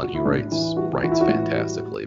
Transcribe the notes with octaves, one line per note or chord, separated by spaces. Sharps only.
F#4
E4
A2 D4
E3 E4
G3 F#4
E3 F#4
E4
F#4
A2
G3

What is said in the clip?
and he writes writes fantastically.